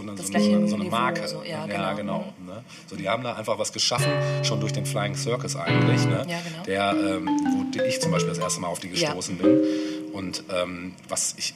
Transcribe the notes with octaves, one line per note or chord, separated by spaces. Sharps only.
G#3 C5
C#3 F#4 D5
B2 D3 E3 B3 D4 G#4
D#4
D4
C4
C5
E3
A4
C6
D#4 G4 C5 C#5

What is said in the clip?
eine, so so eine, so eine Marke. so, ja, genau. Ne? So, die haben da einfach was geschaffen, schon durch den Flying Circus eigentlich, ne? Mhm. Ja, genau. Der, ähm, wo ich zum Beispiel das erste Mal auf die Ja. gestoßen bin. Und ähm, was ich